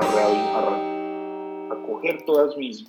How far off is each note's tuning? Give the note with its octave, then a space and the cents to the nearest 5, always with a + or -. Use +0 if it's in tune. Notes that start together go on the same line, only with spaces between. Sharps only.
F#3 +25 D#4 +0 G4 +0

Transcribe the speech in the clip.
a, a, coger todas mis